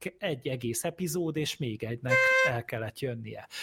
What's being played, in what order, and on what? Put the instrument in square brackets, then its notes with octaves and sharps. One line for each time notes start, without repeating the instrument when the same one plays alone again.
[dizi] C5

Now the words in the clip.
egy egész epizód, és még egynek el kellett jönnie.